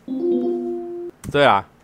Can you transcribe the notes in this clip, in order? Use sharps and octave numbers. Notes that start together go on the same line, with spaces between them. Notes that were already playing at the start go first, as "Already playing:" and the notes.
C4
F4
B3
F4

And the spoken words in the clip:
对啊，